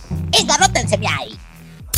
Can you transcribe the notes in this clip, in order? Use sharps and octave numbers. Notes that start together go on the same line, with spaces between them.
F2 D#3 F#3
F#3 G#3 A#3
A#1 F#3
G#2 D#3 F3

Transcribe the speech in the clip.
Engarrótenseme ahí.